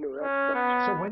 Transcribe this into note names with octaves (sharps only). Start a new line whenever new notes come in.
C#4
B3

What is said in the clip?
know, that's, that's so when